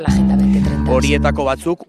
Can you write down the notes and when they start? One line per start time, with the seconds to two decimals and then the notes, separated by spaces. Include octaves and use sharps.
0.07 C2
0.61 D2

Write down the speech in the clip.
la Agenda 2030. Horietako batzuk